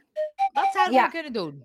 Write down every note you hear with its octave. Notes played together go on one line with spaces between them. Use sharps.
D#5
G5
G#5
G5
G#5
G5